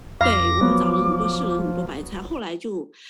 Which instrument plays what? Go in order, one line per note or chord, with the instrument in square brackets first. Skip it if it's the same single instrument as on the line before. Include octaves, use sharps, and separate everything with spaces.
[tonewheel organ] F2 A#6 [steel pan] F5 [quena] D6
[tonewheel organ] F3 [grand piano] F#3 B3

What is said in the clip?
对我们找了很多，试了很多白菜，后来就